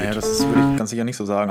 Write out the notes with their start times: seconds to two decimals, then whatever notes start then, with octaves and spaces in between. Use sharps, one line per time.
0.23 A3
0.39 C#3
0.55 C#3